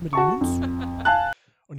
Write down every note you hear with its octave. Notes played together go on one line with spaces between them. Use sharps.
F#4 A5 C#6
F2
F5 G#5 A5 F#6